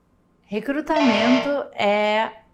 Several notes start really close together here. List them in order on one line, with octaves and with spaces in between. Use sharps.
E5 A5 D5 A#4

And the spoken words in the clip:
Recrutamento é,